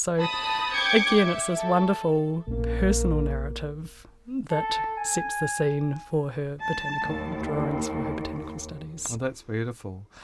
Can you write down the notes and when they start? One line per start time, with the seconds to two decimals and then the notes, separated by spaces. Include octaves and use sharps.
0.18 A5 B5 D#6
0.72 G5 D6 G6 G#6 C#7
1.17 E5
1.58 A4
2.47 A#1 A#3 C#4
4.51 A4
4.97 G#5
6.62 A5
7.07 D#2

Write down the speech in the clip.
So, again, it's this wonderful personal narrative that sets the scene for her botanical drawings, for her botanical studies. Oh, that's beautiful.